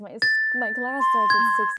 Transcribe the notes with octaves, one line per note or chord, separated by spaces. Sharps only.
A6
C6
G#6